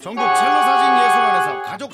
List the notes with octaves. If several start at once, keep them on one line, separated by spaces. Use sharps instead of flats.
G4 G#4 C#5 F#5 G#5